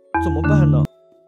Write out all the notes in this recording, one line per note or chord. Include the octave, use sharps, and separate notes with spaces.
E2
D3 A3 D4